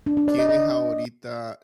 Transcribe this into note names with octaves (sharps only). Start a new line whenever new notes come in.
D4
D4
D5
D#5
D#5